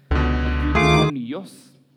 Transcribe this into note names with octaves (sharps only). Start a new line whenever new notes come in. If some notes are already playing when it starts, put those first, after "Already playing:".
C#2 B2 D3
D2 D#3 A3 F4 G#4 D6